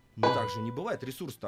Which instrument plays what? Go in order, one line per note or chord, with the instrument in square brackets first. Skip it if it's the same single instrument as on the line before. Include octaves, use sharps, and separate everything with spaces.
[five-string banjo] B4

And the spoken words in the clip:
Но Мгм. так же не бывает, ресурс-то